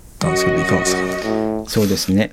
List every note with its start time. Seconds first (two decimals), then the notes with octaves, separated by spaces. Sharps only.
0.23 F#2 F#4 D#5
0.84 F#2
1.24 A2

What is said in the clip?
たんですけど、いかがですか？ね。そうですね。